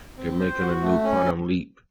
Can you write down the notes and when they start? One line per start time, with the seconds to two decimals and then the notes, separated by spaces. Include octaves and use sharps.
0.17 C4
0.39 C5
0.61 F#4
0.82 A3
1.03 C#4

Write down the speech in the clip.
They're making a new Quantum Leap.